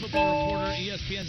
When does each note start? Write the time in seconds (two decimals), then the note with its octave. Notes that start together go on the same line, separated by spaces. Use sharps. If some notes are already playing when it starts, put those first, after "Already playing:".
0.13 D#4 D5 A5 E7